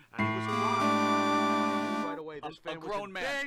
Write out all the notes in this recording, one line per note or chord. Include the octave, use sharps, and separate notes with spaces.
A2 C7
A#3 G4 G#4 D6
G#3 A3 D4